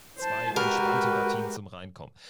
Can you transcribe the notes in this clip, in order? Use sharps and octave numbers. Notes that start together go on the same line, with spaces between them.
C5 A5
G#3 F#4 G4 A#4 B4